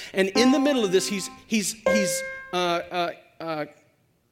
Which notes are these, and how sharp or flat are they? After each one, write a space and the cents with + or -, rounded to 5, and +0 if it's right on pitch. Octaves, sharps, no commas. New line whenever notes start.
C4 -5
C5 +25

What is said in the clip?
And in the middle of this, he's, he's, he's uh, uh, uh,